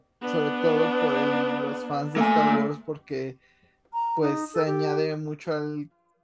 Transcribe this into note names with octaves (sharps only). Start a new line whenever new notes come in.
B3 D4
A3 A#3 G#5
A#5
D#4
A4
G4